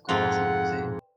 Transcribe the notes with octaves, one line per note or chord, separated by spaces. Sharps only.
F2 G#2 F4 F#5